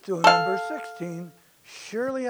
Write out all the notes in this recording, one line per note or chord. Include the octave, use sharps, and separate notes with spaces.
A4 F5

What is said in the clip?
to him in verse 16, Surely